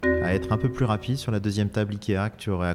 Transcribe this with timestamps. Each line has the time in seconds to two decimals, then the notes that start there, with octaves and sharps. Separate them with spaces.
0.03 E2 C4 F#4 D5 A#6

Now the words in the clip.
à être un peu plus rapide sur la deuxième table Ikea que tu aurais à